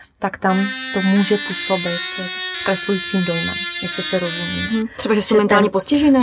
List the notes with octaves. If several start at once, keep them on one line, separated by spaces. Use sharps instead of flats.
C4
D4
F4
F#4
F#4
F4
D#4
D4